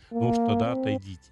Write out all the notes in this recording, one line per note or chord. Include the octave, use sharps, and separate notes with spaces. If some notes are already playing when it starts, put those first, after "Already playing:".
A#3
C4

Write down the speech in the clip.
ну уж тогда отойдите.